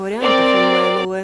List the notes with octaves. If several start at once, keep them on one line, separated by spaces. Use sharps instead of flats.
C4 A#4 D5